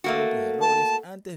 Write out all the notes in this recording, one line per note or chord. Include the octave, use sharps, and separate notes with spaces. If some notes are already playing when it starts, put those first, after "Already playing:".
A3 A#3 F#4
A5